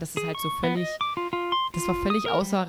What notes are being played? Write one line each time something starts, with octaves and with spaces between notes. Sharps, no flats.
G#4
C#6
B3
D#5
D6
F4
F4
C6
F4
D#6
A#4
G3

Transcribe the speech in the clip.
dass es halt so völlig das war völlig außer